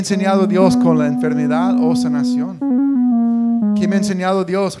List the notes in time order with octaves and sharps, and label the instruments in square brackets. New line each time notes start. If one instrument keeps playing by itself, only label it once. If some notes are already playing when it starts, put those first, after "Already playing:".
[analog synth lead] G#3
B3
C#4
B3
C#4
B3
A#3
G#3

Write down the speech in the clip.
enseñado Dios con la enfermedad o sanación? ¿Qué me ha enseñado Dios